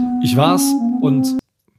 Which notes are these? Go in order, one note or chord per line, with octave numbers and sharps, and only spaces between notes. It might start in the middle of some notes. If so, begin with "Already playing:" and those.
Already playing: B3
C#4
A#3
B3
C4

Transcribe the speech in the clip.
ich war's und